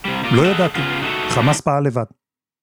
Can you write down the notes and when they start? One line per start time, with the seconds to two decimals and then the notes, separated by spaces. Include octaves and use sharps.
0.05 C3 G3
0.24 A#3 F4 D5
0.46 G#4 A4 E5 F#5
0.76 C#3 B3 F4 G#4
1.01 D#4 F#4 A4 E5
1.41 E3 F3 D4 D#4 F4 D5